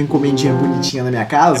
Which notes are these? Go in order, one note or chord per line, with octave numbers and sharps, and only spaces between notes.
C3
C3
F3
C#3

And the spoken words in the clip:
encomendinha bonitinha na minha casa.